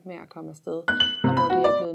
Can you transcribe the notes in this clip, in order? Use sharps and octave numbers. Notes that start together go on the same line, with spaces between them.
F#6
F#7
C3
B5
F#4
D5